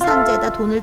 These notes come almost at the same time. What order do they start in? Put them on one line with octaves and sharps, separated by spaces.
F4 F5 A4 E5